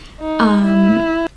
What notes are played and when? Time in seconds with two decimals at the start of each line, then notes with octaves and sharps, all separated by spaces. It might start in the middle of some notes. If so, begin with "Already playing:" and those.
0.21 D#4
0.66 E4